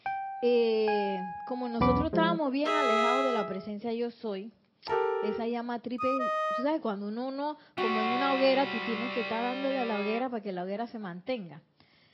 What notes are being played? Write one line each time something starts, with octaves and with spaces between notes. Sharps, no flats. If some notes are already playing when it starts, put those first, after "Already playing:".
G5
G#5
B1 E2 B3 C#4 B5 D6
F3 G#3
G#4 E5
G4 A4 A#4 A5
D#6
D#5
G3 C4 F#4